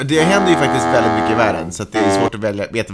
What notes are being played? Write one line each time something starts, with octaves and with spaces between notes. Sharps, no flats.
E2
A2
G2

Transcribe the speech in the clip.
Det händer ju faktiskt väldigt mycket i världen, så det är svårt att välja, veta